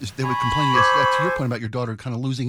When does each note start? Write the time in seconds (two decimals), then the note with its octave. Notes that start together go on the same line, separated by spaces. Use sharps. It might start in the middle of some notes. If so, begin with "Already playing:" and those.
0.23 G#5 A#5 B5 C#6
0.74 A4 C5 G#5 D6 G#6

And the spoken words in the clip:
they would complain to me uh, to your point about your daughter kind of losing